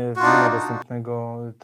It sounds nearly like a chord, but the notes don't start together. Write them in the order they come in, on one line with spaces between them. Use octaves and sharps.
F#4 F4 D4 D#4